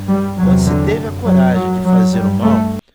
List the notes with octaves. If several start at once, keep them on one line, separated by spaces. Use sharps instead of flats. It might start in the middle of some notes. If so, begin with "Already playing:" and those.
Already playing: G2
G3
E2 C3 F#3
D3
F#2
F#3
F#2 F#3
F#3
G2 G3
A3